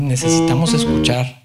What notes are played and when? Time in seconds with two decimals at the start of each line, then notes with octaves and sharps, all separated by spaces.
0.22 E3
0.67 A#3
0.85 D#2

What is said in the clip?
necesitamos escuchar